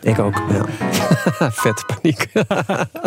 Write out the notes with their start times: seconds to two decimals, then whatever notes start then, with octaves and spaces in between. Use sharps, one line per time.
0.07 B1 G2
0.33 A2 G#4 C6 A6
0.47 A#1 A2 D#4
0.80 B2 F#3 G3 A3 B3 C#4
0.99 C5 D5 D#5 D#6
1.58 B5 C6 D#6 F#6